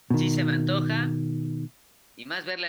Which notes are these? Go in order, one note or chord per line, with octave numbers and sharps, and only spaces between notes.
B2 D#3